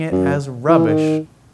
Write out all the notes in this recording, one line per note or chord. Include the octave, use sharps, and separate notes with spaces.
F#2
E3
D#3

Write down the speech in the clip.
it as rubbish